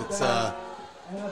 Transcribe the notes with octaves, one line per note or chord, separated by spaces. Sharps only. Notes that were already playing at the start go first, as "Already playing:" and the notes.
F#3 A#3 F4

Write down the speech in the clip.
It's uh,